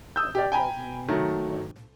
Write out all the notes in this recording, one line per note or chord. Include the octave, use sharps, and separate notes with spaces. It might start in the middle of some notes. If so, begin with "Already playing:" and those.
D#6 E6 G6
G4 D5
G5 G#5 A#5 B5
D#3 F#3 A3